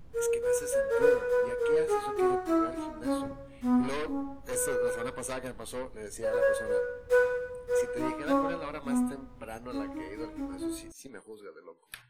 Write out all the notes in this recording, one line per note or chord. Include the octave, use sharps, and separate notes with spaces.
A#4
B4
C#5
A#4
B4
B4
A#4
G#4
F#4
E4
D#4
C#4
B3
C#4
B4
C#5
B4
C#5
B4
B4
B4
D#4
C#4
B3
C#4
D#4
D#4
C#4
E4